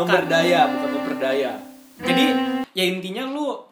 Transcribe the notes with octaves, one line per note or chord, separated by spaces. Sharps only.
C4 D4
B3 C4